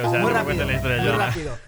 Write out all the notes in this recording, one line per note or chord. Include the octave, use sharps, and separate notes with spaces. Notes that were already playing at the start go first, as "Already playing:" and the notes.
F4 D#5 G#5 A5
F#1 G4 B5
B1 G2
E5 A#6
D3 A#3 F#5
C6 C#6 F6 A#6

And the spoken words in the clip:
O sea, muy no rápido, la historia muy de Joana. rápido.